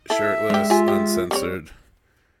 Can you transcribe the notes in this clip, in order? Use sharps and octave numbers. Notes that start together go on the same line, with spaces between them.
E4 A4 E5
D3 G#3 G4
F4 G4 G#5
G4
G3 C4 C#5